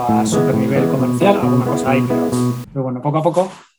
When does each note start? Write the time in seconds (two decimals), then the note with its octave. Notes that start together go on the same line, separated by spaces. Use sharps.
0.09 A2
0.32 E3 G#3 B3
0.53 A2
0.76 E3 G#3 B3
0.99 B2
1.21 G#3 B3 E4
1.43 B2
1.66 G#3 B3 E4
1.87 B2
2.10 G#3 B3 E4
2.32 B2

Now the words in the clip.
a super nivel comercial, alguna cosa hay, pero, bueno, poco a poco,